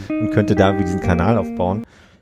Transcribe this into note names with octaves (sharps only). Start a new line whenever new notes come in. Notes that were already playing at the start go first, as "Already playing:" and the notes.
D#4
G4
A#3